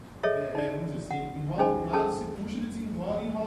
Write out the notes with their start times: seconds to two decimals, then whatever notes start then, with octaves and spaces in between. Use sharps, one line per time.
0.23 G#4 A4 C#5 D#5 E5
0.55 D#4 D5
1.11 F#5
1.58 C#4 D#4 G#4 C5 G#5
1.93 C#4 G#4 A4 A5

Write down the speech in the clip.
é, é, vamos dizer assim, enrola para um lado, você puxa, ele desenrola e enrola